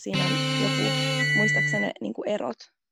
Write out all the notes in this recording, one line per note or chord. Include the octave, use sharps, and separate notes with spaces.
D3 C4 F#6 C#7
B6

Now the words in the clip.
siinä on joku, muistaakseni niin erot?